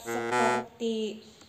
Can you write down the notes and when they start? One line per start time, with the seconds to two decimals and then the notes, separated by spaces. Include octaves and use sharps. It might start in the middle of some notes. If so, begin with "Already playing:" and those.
0.07 A#2
0.31 B2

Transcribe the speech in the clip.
seperti